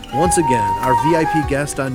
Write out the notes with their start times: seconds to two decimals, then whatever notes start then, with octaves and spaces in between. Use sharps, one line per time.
0.12 G#5
0.40 A#5
1.24 G#5